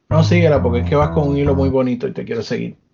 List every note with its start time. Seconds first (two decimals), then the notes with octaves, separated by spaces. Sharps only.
0.11 G#2
0.56 F2
1.02 E2
1.46 F2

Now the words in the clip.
No, síguela porque es que vas con un hilo muy bonito y te quiero seguir.